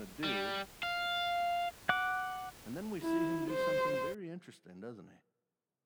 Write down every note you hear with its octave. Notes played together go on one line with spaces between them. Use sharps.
G3
F5
F#5 D6
E4
C5